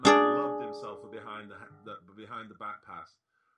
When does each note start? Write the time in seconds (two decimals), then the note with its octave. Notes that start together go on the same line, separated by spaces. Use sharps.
0.05 D4 G#4 D5